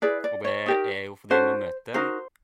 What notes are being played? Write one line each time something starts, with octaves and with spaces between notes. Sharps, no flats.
E4 G#4 B4 D5
D5
C#5
D#4 G4 A#4
C#4 F#4 A4 C5
D#4 F#4 A#4 C5